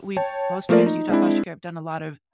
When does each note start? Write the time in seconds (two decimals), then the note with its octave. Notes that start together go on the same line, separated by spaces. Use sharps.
0.17 C#5 G5 A5
0.69 F3 A3 A#3 F4 A#4 D5
0.86 D#4
1.09 G#3 C4 D4 E4